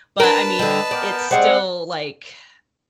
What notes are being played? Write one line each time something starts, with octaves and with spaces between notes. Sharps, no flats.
D4 A#4 B4 A5
D3 G3 D#5
B3 A#4 D5 G5
G3 G#3 C4 C5 F#5